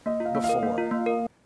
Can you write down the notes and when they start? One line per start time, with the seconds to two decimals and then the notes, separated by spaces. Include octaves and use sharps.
0.06 A#3 D#5
0.20 F4
0.25 F5
0.35 A#3
0.44 F5
0.49 A#4
0.63 A#3
0.78 F4
0.91 A#3
1.06 A#4